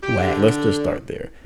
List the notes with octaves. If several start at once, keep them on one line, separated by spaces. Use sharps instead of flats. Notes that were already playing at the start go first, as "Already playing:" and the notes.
G4
D3